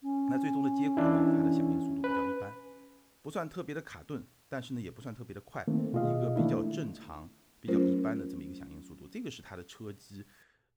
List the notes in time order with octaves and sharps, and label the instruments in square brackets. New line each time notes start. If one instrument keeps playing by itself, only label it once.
[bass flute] C#4
[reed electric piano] E3 D4 E4
B4
D#3 A3 A#3 C4
B2 F4 G#4 D#5 F5
D#3 A3 A#3 D4 E4
[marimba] F#3 A3 C#4 F4 A#4 C5